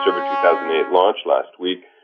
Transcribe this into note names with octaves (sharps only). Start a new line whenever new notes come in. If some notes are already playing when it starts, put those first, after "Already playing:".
Already playing: C#4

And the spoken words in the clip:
Server 2008 launch last week,